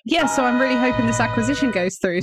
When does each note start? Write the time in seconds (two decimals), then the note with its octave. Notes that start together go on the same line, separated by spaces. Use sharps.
0.21 B4 D#5 G#5 A#5 F6
0.92 G#1 A#2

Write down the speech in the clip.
Yeah, so I'm really hoping this acquisition goes through.